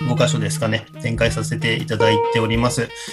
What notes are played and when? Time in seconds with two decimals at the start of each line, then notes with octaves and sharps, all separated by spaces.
0.01 D#3
2.00 A#4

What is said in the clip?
箇所ですかね、展開させていただいております。